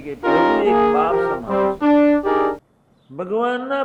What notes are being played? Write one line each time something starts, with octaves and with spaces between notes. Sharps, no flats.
C#4 D#4 F4 G4 A#4
A#3 G#4
F3 G4 A#4
G3 C4
D4
D4 D#4 G4 G#4 A#4 D5